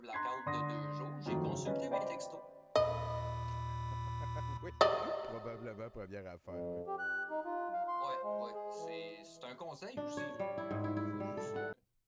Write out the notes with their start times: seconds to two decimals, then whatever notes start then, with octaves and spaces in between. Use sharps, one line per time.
0.13 A#5 C6 F#6 G#6 B6 C7
0.46 D3 C6 D#6 A#6
1.26 F2 D#3 F#3 A3 F#4
1.47 C#3
1.66 C#4 B4 D#5
1.91 C5 D5 D#5 G5 B5
2.75 D#2 A#2 D#5 B5
4.81 G3 D5 D#5
6.46 F2
6.87 G4
6.99 F#6
7.31 D#4
7.45 F4
7.73 F5
7.88 C6
8.09 C5
8.23 G#3
8.55 G#4
8.77 E3
9.97 D4
10.17 C#5
10.40 G3
10.58 E4
10.71 G#2
10.84 E4
10.97 E4
11.20 G3
11.37 A4
11.56 F#5